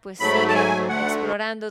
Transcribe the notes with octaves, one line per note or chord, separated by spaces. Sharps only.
G#2 F#3 A3 B5
A5
G#5
D2 D3 A3 F#5